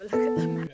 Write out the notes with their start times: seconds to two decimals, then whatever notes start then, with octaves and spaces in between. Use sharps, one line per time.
0.13 B3 A4
0.36 E3